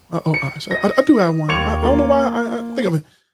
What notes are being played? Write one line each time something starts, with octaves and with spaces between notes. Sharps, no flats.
C#7
D#5 A#6
D#2 C#6 G#6 C#7 F7
A#3 F4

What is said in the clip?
Uh oh. I, I, do have one. I, I don't know why I, I, think of it.